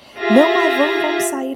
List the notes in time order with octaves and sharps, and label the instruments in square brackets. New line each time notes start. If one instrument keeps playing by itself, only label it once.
[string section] F4 G4 G#4 E5 A#6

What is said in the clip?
Não, mas vamos, vamos sair.